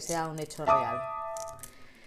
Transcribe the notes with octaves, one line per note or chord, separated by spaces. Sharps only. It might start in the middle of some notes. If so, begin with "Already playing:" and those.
E5 A5 D6 D#6